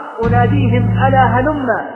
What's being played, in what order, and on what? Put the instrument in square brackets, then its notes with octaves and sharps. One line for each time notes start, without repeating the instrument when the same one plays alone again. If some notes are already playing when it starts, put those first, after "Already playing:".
[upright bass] A1 F#3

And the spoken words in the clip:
أناديهم ألا هلم